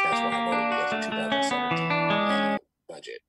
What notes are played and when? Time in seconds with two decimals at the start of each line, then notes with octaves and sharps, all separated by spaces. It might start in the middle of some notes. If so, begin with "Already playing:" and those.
Already playing: G4
0.12 A#3
0.32 A#3
0.52 D4
0.72 F#4
0.92 A3
1.12 A3
1.32 C#4
1.51 B3
1.71 E3
1.90 D4
2.10 G#3
2.30 C#4